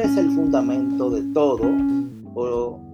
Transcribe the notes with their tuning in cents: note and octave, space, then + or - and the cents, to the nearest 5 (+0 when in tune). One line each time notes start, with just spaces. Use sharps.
C#4 +10
C#4 +10